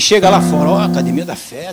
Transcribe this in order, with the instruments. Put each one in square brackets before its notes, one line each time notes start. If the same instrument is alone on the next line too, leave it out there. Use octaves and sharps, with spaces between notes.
[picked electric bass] F3 B3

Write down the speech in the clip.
chega lá fora, ó, oh, Academia da Fé,